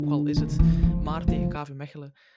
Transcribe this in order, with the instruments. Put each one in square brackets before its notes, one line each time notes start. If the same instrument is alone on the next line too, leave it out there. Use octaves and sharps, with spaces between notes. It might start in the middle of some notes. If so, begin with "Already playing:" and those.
Already playing: [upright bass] D3
D#3
E3
F3
F3
F3